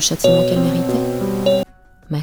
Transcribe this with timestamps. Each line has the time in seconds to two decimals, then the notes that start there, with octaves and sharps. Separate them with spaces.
0.24 B2 C#5
0.56 C4
0.89 B2
1.21 G3
1.46 C#5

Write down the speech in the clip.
châtiment qu'elle méritait? Ma